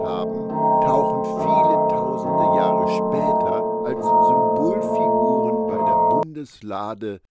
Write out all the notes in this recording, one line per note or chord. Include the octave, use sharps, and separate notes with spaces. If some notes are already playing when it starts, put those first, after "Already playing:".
Already playing: F#2 D#3 A3 C4
F#2 D#3 A3 C4
F#2 D#3 A3 C4
F#2 D#3 A3 C4
A#2 F3 A3 D#4
A#2 F3 A3 D#4
A#2 F3 A3 D#4
A#2 F3 A3 D#4